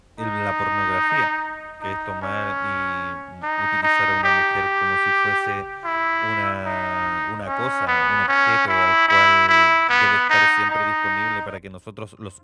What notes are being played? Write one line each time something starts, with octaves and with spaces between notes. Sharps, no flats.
D#4
D#4
C#4
D#4
D#4
G4
E4
D#4
C#4
B3
C#4
E4
E4
E4
B3
D#4
D#4